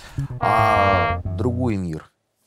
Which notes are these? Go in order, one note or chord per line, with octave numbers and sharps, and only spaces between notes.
C#3
B2
A#2 A#3
G#2
F#2
F#2
F2
F#2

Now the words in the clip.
а другой мир